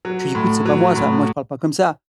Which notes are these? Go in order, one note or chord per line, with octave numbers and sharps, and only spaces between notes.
F#3
A2
F#3
A2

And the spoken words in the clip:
Je lui ai dit écoute, c'est pas moi ça. Moi, je parle pas comme ça.